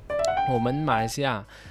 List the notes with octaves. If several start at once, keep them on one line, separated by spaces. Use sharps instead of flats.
D5
E5
F#5
G5
G5